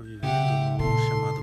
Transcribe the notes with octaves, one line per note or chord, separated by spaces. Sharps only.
C#3 G4 E5 F#5
A#2 A4 C6